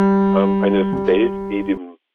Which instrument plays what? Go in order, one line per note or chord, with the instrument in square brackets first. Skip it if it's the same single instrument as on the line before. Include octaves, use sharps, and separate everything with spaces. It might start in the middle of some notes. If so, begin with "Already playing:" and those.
Already playing: [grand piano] G3
G3